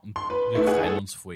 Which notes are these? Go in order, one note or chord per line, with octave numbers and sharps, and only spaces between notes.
C6
B4
A3 B3 E4
G#4 F#5
G#4 A4